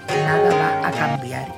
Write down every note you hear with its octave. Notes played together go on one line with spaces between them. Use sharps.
D#3 F#3 D#4 G#4
D#3 G#3 C#4 A#4
A#2 A#3 D#4